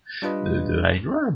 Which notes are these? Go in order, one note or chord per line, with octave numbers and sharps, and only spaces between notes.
G3 D4 F4 B4 D#5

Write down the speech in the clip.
de, de, de